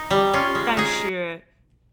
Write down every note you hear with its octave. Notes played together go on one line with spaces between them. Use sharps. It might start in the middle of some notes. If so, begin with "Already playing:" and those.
Already playing: D#4
G3
C#4 F4
G#3
D#4 G#4